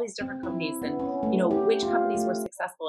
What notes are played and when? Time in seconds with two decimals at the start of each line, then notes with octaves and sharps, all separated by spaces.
0.21 C4
0.43 E4
0.82 B3
0.99 C#4
1.23 A3
1.51 G4
1.83 F4
2.15 A3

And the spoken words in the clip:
these different companies and, you know, which companies were successful